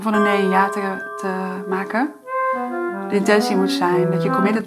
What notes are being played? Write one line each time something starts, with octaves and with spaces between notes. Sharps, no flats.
G#4 E5 C6 D6 G6
C5
B3
F4
G3
A#3
B3
C#4
E3
C4
A3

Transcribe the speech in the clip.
van een nee en ja te, te maken. De intentie moet zijn dat je committed